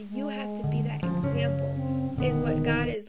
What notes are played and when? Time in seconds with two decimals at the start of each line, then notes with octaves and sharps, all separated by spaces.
0.09 G#3
0.64 D3
1.03 F3 C#4
1.23 F#2 C#3 C#4 C#5
1.75 C4
2.16 D#1 D3 D#3 B3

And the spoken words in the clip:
You have to be that example, is what God is